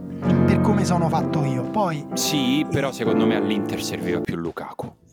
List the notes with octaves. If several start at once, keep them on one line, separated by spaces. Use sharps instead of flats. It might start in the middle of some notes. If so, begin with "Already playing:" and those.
Already playing: F#2 C#3 F3 A#3 D#4
F#2 C#3 F3 A#3 D#4
E3 G3 C4 E4 G4
E3 G3 C4 E4 G4
A2 E3 A3 D4 F4
A2 E3 A3 D4 F4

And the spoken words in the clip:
Cioè, per come sono fatto io. Poi, Sì, però Eh, secondo me all'Inter serviva più Lukaku.